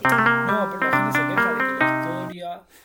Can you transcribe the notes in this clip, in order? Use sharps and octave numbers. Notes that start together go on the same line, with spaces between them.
C3 C4
A#3
A3
A#3
G3
C4
C3 D4
D4
G3 A#3
C4
C3 D#4